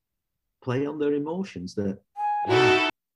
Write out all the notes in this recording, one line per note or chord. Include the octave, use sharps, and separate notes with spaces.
G#5
D#4 E4 F#4 A4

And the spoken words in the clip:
Play on their emotions that, wow,